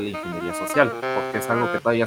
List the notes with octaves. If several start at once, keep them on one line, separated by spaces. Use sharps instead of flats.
D#4
F4
D#4
F4
D#4
D#4
C4
A#3
A#2
C3
C3
G#3
F3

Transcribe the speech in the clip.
la ingeniería social, porque es algo que todavía